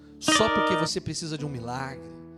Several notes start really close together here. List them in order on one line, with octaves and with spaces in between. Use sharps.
D#4 D#5 D5 A#4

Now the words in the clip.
só porque você precisa de um milagre,